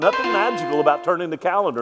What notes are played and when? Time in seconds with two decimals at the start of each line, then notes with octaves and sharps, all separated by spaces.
0.02 B4
0.13 C5
0.24 F4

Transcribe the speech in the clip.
Nothing magical about turning the calendar.